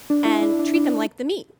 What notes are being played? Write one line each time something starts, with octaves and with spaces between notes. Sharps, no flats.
D4
E4
D4
D4
D4